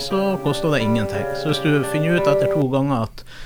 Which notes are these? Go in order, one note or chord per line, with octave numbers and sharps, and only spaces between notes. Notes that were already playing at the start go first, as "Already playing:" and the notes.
Already playing: C#3
G4
D4
G3
C#3
G4
D4
G3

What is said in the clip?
så koster det ingenting. Så hvis du finner ut etter to ganger at